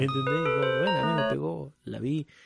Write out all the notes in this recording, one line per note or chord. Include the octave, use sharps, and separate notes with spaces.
D#6
B4
A4
C5
A#5
A3
C#5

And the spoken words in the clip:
¿Me entendés? Y como que, bueno, a mí me pegó, la vi,